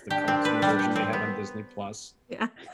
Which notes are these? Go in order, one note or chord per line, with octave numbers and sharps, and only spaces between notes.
D4 G4
C4
B4
G3
G4
C4
B3